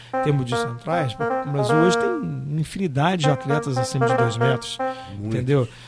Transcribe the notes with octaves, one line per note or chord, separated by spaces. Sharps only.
C4
A#3
C4
A#3
C4
G#3
A#3
C4
A#3
C4
A#3
C4
A#3
A#3
C4